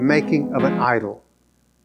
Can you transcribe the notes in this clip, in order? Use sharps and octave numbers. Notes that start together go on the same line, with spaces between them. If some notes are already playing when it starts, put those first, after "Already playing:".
Already playing: C4
G#3
B3
B3
F3 G#3 F4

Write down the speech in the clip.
making of an idol.